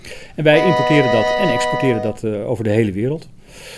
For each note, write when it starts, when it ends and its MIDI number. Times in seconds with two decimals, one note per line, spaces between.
0.53 2.15 59
0.53 2.08 75
0.53 2.02 83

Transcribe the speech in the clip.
En wij importeren dat en exporteren dat over de hele wereld.